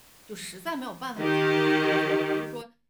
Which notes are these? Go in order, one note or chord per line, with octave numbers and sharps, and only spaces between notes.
D#3 G4